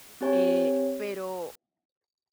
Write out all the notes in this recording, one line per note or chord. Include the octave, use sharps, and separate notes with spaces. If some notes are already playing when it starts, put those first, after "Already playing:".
C4 G4 C#5 G#5